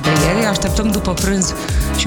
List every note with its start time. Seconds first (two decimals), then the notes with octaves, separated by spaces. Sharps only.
0.04 F2 D#3 G3 C4